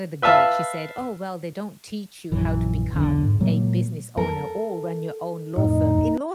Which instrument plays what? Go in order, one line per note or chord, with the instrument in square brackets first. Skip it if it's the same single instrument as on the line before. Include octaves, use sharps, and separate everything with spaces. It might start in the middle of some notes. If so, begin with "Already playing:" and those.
[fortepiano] B4 E5 F5 A5
[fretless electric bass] A#1 F#2 E3
E1 B1 E2 D3
G#2
A#2 F#3 G#3 A#3
[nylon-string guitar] A4 A#4
[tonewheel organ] F2 A2 [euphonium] D#4